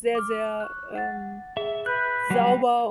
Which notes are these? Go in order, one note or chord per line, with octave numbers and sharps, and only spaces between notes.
D6 F6
C#6 F#6
F#5 A6
G#4 E5
B4 F#6 G6
F#3 G3 F#5 G5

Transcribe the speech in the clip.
sehr, sehr ähm, sauber